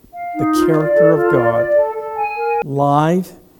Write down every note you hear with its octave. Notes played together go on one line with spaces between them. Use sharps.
F5
D#4
F4
D5
A4
F4
D5
D5
A4
A4
G#5
A#4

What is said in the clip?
the character of God live